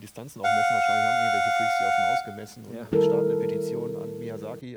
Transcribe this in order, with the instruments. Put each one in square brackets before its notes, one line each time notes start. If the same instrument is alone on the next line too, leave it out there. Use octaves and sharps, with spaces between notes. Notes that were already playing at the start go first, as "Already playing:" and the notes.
[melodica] F5 F#5
[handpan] D#3 G3 E4 A4 A#4